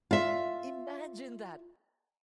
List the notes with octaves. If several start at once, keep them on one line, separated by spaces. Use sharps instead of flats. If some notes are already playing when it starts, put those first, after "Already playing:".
F4 E5